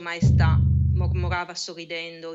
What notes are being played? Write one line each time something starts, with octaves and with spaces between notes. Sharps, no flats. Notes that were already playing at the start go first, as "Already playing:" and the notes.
E2 G#2 C3 G3